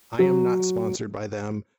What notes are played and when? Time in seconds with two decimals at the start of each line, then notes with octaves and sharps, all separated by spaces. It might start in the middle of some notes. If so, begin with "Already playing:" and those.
0.19 F#3